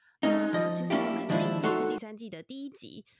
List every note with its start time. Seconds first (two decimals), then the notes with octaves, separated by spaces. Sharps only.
0.23 G#3 C#4 D#4
0.53 F3 D#5
0.90 A#3 C#4 D4 E4 G4
1.29 D#2 F3 G#3 D4 E4
1.63 D#4 F#4 A4 C#5 C6